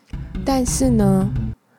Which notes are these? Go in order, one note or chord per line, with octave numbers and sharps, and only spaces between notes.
E3
F#3
E3
D#3
C#3
C#3
B2
A2